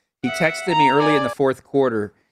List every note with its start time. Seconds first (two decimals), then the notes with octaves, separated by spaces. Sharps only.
0.24 E5 F#5
0.69 A#5
0.98 D5 G#5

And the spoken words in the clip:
He texted me early in the fourth quarter.